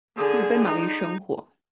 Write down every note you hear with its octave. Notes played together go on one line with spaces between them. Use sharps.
D3 G#4
D#4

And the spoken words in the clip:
就是奔忙于生活，